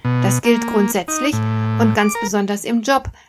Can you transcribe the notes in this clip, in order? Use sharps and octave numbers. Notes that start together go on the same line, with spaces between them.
B2
A#3
D#4
A2
D6
A#4